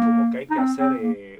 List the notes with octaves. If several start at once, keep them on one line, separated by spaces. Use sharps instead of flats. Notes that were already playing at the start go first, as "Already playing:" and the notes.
Already playing: A#3
D#4
C4
C4
A#3